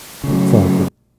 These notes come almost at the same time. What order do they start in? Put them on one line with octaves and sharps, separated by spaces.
C#3 A3 F#3